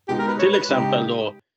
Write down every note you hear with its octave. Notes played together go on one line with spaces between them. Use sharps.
B2 G#3 D#4 G4
A#4
B4
C#5
B4
C#3 G#3 D#4 G4